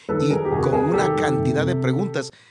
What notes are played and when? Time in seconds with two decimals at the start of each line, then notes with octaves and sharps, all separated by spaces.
0.09 D#3 A4 B4
0.30 D#3 G#4 A#4
0.45 G4
0.51 C3 F#4 G#4
0.63 B4
0.72 C3 G#4 A#4
0.93 D#3 G4 A4
1.15 D#3
1.36 C3
1.57 C3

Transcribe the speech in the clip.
y con una cantidad de preguntas,